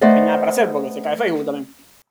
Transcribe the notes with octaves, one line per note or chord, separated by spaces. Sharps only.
A3 B3 C5 D5 D#5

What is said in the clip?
No hay nada para hacer porque se cae Facebook también.